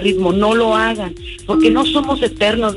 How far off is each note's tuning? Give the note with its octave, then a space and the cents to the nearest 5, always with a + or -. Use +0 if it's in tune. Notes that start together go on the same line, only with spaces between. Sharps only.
F#4 +15
F4 -5
D#4 +40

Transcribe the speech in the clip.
ritmo, no lo hagan, porque no somos eternos,